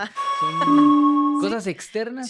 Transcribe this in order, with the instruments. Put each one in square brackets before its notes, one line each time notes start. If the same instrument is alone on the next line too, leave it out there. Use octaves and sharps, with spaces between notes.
[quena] C#6
[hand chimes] D4